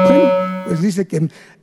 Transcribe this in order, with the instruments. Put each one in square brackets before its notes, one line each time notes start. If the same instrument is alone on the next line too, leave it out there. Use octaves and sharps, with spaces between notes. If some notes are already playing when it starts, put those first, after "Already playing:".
Already playing: [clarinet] F#3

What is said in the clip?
Bueno, pues dice que